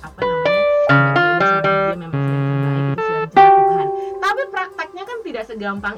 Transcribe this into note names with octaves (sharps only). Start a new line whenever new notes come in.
B4
D5
C#3
F4
G3
G3
C#3
A4
F#4 G4